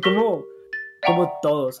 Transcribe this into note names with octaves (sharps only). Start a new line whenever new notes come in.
G4 A#4 C#6 A#6 B6 G7
A6
D5 E5 F#5 G5 A#5 C#6